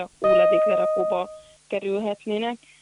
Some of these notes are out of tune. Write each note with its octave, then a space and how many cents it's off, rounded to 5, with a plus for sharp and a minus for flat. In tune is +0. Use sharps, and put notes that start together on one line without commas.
D#5 +0 D#6 +0